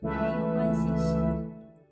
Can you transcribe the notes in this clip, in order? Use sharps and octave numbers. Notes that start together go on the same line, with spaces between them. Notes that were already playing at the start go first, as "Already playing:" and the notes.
C#2 E3 A3 B4 E5